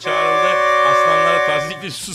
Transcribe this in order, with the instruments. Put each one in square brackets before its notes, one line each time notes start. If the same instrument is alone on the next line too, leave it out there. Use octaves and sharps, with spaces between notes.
[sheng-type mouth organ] F#4 C#5 D5 C6 D6